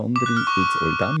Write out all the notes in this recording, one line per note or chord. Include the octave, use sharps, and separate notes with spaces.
D6
F#6
F6
C#6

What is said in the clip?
andere jetzt auch in diesem